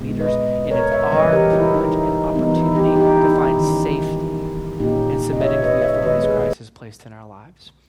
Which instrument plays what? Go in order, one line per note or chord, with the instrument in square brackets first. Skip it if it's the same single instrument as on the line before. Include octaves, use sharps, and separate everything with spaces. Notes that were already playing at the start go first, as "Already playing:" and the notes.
Already playing: [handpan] A#2 G#3 B3
B4 D#5
A#4 C#5
C#5 E5
C#3 E3 G3 C#4 B4 D#5
G4 A#4
E4
D#4
E3 G3 B3 D#4
E4
D#4 G4
D#4 G4
E4
D#4
E4
D#3 G3 C#4
A#2 A#3 C#4 D#4 G4
D#5
C#5 E5
B4 D#5
C#5 E5
D#3 G#3 B3 B4 D#5
G#4 B4